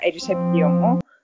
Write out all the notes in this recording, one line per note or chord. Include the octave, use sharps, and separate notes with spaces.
F3 C4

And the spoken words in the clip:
Erişebiliyor mu?